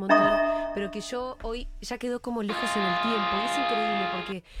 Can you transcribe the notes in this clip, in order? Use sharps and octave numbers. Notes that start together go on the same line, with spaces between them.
D4 D#5 E5 A#5 C#6 D#6
F4 G#4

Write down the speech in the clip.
montón, pero que yo hoy ya quedó como lejos en el tiempo. Y es increíble porque